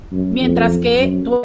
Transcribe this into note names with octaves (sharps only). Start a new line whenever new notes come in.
F#2
F2
F#2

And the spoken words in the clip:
mientras que tu